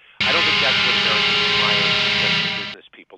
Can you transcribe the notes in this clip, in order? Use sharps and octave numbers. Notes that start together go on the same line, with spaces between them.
G3 G#3